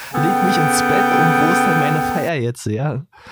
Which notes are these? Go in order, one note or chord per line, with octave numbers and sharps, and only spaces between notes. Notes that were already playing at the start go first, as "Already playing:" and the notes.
C#3 B3 A4 G5